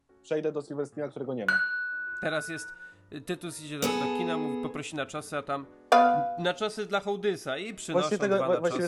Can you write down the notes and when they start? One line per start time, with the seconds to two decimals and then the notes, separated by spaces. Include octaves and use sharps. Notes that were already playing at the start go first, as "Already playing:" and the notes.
1.49 F#6
3.82 B3 G#4 A4
5.92 B3 B4 F5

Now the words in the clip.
przejdę do Silver Screena, którego nie ma. Teraz jest, Tytus idzie do, do kina, mówi poprosi na czosy, a tam na czosy dla Hołdysa i przynoszą Właściwie, tego, dwa czosy.